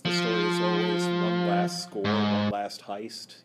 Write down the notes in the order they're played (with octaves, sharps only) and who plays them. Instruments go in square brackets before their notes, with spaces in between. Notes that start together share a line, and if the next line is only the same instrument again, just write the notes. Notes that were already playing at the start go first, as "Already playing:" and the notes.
[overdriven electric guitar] F3
G#2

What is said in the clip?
The story is always one last score, one last heist.